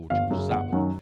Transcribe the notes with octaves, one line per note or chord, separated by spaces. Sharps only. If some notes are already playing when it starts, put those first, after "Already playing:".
G1 F5
F#2 C#3
G1 F#5
F#2 D#3 F#3